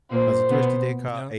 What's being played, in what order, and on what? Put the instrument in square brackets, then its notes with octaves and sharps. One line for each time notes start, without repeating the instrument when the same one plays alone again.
[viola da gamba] A#2 A#3 [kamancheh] C5
[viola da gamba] B2 B3